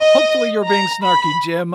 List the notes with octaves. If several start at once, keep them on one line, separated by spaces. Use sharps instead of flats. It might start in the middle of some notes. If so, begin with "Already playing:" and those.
Already playing: D#5
A#5
B5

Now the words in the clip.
Hopefully, you're being snarky, Jim.